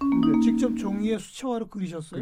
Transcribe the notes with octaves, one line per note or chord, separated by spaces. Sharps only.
C#4
A#3
D#4
A#3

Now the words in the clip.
근데 직접 종이에 수채화로 그리셨어요?